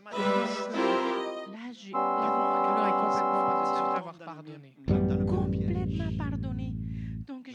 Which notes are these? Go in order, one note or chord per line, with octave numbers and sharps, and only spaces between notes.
G3 G#3 B4 E5 B5
C4 E4 F4 G4 A#4 C5
D#5
G3 B3 C#4 C6 E6
A1 F#2 G3 B3